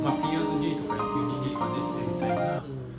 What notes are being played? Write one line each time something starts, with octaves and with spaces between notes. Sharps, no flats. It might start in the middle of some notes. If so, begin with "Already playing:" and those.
Already playing: D#4
D4 G5 A#5
D3 A#5 D6
G#3
D3
D3
G#3
A#5 D6
G#3 C6 D#6
D3
D4
D4
C6
F3 A#5 D6
D4
F3
F3
F3 G5
F5
F3 D#5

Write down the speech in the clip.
まあ、P&G とかユニリーバーですねみたいな、